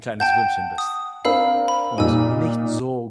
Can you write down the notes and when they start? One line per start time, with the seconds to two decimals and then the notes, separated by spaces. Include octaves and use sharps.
0.20 F#5 G5 A5 G6
0.78 D#6
1.25 C4 D4 A#4 F5 B5 E6
1.68 B5
1.98 A#2 G3 D#4 G#5 E6